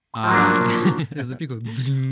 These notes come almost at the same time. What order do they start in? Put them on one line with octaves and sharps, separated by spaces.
F3 F#3 A#3 D4